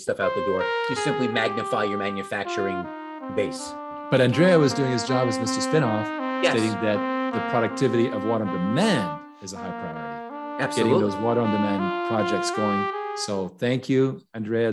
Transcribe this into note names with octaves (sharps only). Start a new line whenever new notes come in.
C5
A#4
G#4
G4
F4
D#4
C4
D4
C4
A#3
C4
C4
D#4
C4
A#3
C4
A#3
C4
C4
D4
A#3
A#3
D4
D4
D4
F4
F4
G4
G#4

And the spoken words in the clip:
stuff out the door. You simply magnify your manufacturing base. But Andrea was doing his job as Mr. Spinoff yes. stating that the productivity of water on demand is a high priority. Absolutely. Getting those water on demand projects going. So thank you, Andrea.